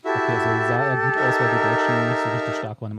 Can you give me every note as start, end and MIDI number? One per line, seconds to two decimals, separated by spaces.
0.05 0.75 64
0.05 0.75 66
0.05 2.65 67
0.05 2.65 69
0.05 0.75 76
0.05 2.65 81
1.16 2.61 63
1.16 2.61 70
1.16 2.61 76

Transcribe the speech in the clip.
Okay, also sah er gut aus, weil die Deutschen nicht so richtig stark waren im